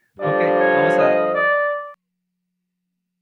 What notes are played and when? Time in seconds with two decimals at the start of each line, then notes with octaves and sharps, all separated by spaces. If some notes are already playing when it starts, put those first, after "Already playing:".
0.17 G2 D3 F3 D5
0.57 C#5
0.95 D#5
1.33 D5